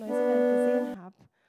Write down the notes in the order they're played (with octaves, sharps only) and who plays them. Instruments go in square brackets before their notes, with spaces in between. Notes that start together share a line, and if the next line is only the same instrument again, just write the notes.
[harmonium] B3 D4